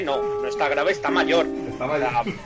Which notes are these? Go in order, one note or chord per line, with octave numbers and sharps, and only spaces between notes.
G#4 G#5 E6
C#4 D#4 E4 G4